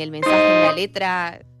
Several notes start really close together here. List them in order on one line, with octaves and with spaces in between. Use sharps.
C5 D#4 D#5